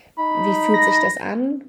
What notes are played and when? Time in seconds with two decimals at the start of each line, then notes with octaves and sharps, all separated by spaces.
0.19 D#4 B5
0.74 A#6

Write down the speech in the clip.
wie fühlt sich das an?